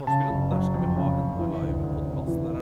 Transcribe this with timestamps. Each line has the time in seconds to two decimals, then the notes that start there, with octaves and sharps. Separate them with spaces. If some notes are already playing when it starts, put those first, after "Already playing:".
0.07 C#3 A5
0.30 F#1
0.51 F#3
0.74 F2
0.96 C#3
1.18 F#1
1.39 E3
1.62 D2
1.83 D2
2.06 C3
2.28 E3